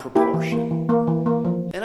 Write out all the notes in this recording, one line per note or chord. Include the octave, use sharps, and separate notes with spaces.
A#3 E4 G4
E3
A#3
E3
A#3
E3
A#3
F3